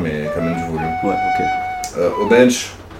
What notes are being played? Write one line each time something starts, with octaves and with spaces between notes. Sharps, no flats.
D5
E5
F#5
G#5
F#5
B5
A5